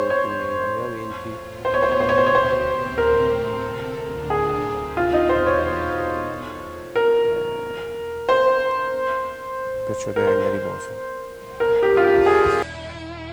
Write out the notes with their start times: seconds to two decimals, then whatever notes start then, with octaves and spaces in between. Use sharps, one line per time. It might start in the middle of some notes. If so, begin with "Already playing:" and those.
Already playing: C5 C#5
0.10 C#5
1.65 C5
1.74 C#5
1.83 C5
1.91 C#5
2.00 C5
2.09 C#5
2.18 C5
2.27 C#5
2.35 C5
2.98 A#4
4.30 G#4
4.97 F4
5.13 D#4
5.29 C5
5.46 C#5
6.96 A#4
8.29 C5
10.16 A#4
10.27 C5
11.60 A#4
11.83 G4
11.97 F4
12.04 G4
12.26 G#4